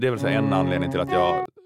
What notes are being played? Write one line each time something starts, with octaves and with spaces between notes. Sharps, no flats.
C#3
F#4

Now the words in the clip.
Det är väl en anledning till att jag